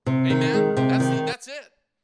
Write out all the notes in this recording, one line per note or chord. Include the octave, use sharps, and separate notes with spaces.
C3
D#3
G#3
C3
D#3